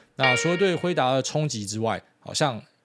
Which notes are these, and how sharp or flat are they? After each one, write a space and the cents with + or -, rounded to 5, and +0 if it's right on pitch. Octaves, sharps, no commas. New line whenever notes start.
A#4 +0 C#5 +0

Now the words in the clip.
那除了对辉达的冲击之外，好像。